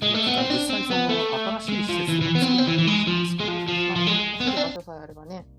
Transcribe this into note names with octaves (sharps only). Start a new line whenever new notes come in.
G#3
A3
B3
C4
D4
C4
B3
A3
G#3
F3
E3
E3
B3
C4
B3
C4
E3
E3
G#3
F3
G#3
F3
F3
F3
G#3
B3
C4
D4